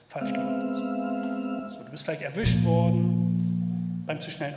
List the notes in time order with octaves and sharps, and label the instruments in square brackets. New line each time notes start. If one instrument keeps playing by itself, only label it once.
[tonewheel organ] G#3 B3 C4 E5 F5
[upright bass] A#2 F3